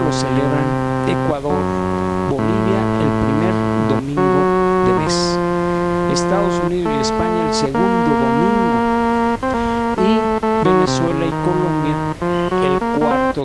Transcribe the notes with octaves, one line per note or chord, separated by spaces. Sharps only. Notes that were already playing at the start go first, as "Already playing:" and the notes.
Already playing: C3
F#2
A2
F#3
D#3
F3
A3
A#3
C4
A#3
A3
A3
F#3
C3
C#3
D#3
F3
F#3
A#3
A#3
C4